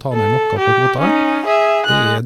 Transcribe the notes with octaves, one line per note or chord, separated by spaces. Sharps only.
A4
G4
C#4 D#4
G#4 E5
G#3 F#6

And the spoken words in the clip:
ta ned noe på kvota. Det er